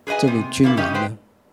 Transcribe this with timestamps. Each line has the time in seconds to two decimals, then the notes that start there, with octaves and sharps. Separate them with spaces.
0.07 G#4 B4 C5 D#5 G#5
0.27 C3
0.63 C3 A#3 E4
0.77 C#3 C#4 G4 D#5
0.94 B4 C5 G5